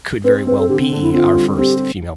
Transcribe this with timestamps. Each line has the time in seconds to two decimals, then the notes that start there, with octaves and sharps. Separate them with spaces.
0.24 C4 B4
0.47 C4 B4
0.59 A4
0.69 D3 G4
0.80 C4
0.91 D3 D4
1.02 E4
1.14 C4 F4
1.36 G3
1.58 C4 G4